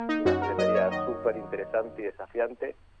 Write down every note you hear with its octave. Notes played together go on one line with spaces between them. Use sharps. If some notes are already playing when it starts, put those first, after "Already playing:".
Already playing: A#3
D#4
F#2 F#4
A#4
F#3 D#5
C#5
D#3 D#5